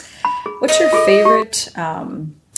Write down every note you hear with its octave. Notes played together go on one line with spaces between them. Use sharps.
B5
G#4
D#5
F4 G#4 A4
G4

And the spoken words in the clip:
What's your favorite um,